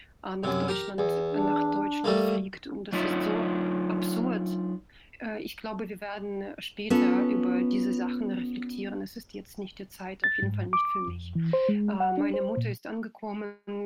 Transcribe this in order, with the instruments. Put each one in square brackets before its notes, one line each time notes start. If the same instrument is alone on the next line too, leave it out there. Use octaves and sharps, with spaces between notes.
[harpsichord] F#2 C3
G4 A#4
E2
[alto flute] D4
[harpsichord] G3 A3 A#3
[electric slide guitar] F#3 D4 D#4 F4 C#5 E5
[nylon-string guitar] B3 C#4 F4 A4
[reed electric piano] A6
G#2
D6
F2
E3
C5
G#3
F#5
D4
C5
A#2